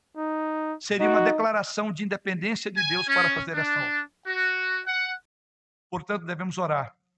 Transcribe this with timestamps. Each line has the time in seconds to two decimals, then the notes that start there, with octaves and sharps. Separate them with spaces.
0.18 D#4
1.00 D#4 F#4
2.77 G#5
3.08 C#4
3.54 D4
4.27 F#4
4.86 F#5